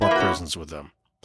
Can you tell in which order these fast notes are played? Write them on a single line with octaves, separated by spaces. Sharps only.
E4 B4 A#3 F#4 C#4